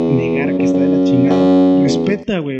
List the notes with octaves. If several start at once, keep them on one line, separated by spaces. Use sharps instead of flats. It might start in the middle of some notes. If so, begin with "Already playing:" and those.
Already playing: E2
F#2
F#2
F#2
F#2
E2